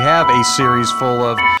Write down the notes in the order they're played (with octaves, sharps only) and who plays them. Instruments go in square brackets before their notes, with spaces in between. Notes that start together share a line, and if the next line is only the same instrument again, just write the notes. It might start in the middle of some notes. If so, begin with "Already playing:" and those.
Already playing: [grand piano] F#5 [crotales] E6 B6 F#7
[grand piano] B5
C#6
[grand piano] B5 [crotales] A6 C#7 F#7